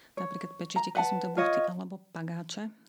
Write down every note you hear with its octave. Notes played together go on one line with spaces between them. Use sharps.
C#5
A#5
B4 F#5 A5
F4 C#5 D#5